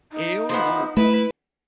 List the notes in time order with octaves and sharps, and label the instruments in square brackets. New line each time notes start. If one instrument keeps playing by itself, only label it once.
[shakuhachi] D#4
[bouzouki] F3 A#3 B3
[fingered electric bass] A3 [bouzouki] E4 [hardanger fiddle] B4